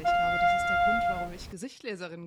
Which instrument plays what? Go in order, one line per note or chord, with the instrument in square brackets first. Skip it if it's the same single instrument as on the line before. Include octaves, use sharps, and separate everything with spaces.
[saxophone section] F5